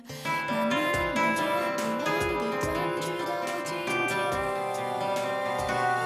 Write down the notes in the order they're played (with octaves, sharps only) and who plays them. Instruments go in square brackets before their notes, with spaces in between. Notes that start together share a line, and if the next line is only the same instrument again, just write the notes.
[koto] E3 E4
G3
C4 F4
E3
E3 E4
G3
C4
E3
E3 G#4
G3
C4
E3
E3
G3
C4
E3
B2 G4
G3
C4
B2
B2
G3
C4
B2
B2 F#4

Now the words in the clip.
那年那夜不忘不断，直到今